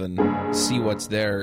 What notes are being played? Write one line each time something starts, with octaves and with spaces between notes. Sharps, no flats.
F#1 G2 G#4